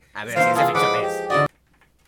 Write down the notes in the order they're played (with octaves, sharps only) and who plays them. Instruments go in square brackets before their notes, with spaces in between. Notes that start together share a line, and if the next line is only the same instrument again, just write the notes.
[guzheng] E3 A#3 F4 [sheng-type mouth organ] C5 F5
[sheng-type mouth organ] F4 [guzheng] G#4 A4
[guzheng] F3 G#3 D#5 [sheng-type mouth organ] F#5 B5 D6
[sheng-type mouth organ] G4
[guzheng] D3 E4 F#4 [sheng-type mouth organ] D5 D#5